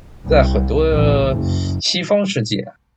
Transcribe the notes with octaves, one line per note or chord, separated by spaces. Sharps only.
C2
A1
F#1